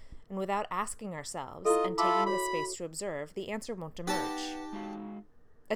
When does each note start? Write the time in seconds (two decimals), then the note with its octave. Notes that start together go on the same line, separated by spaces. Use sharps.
1.65 E4 F4 A4 D#5
1.98 F4 A4 E5 B5 D6
2.26 F#4 C#5 B5
4.07 D#4 G4 B4 F#5 A5 F#6 A#6
4.73 G#3 F#4 F5